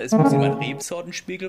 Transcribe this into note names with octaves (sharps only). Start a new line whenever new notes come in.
A3
D#3
C#4
C#3